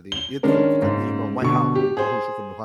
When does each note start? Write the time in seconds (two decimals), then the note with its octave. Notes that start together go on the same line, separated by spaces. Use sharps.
0.12 G7
0.43 D#3 G#3 C#4 D4 A#4
0.82 G#2 C#3
1.42 B2 D3 C#6
1.75 G4
1.97 G#4 C5